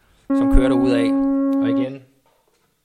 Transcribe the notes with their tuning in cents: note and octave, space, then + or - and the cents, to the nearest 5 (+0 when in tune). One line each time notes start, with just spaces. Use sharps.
C#4 -20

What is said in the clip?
som kører der ud af. Og igen,